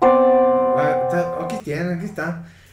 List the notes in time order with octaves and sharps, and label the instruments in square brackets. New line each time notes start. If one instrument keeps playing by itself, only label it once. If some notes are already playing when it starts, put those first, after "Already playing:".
[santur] B3 C4 C5 D5